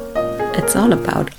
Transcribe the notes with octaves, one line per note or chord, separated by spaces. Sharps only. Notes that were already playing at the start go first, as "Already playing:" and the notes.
Already playing: A#3 C#4
A#2 D#5
G#4
A#3 C#4
A#4
A#2